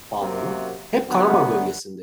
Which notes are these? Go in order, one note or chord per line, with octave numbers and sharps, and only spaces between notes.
F#2 C3 F#3 A#3
D2 D3 F#3 B3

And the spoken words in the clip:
bağlanan hep Karabağ bölgesinde